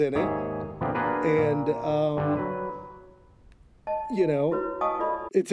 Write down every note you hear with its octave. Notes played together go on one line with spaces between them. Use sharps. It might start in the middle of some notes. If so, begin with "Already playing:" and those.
D#2 G#2 G#4 C#5 E5
A#2 D3 E3 F3 B3 C4
A#3 D4 F#4 G#4 A#4 B4
A#2
G2 D3 G3
F#3 B4
D#5 A5
E4 F#4 B4 C#5
D#5 F5 G#5 A5 C#6 D#6
F4 A4 D5 D#5 B5